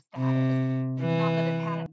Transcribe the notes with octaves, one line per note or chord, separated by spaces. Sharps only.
C3
E3